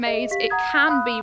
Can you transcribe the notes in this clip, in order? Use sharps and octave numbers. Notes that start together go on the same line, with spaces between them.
G#4 D#5 E5
G4 F5 B6
F#5 A#5 D#6 G#6
F5 B5 D#6 F#6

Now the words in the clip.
made, it can be